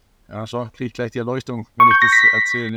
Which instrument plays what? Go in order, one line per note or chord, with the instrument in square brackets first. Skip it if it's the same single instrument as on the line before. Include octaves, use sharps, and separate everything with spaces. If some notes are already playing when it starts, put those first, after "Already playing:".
[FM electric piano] C#6
G6
A#6
B6